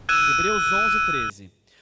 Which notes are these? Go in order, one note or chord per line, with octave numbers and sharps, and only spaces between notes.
E6 F#6 G#6 D#7 E7